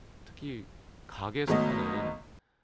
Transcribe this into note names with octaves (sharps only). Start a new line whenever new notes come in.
G#1 F#3 A3 B3 D#5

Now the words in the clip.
특히 가게에서 파는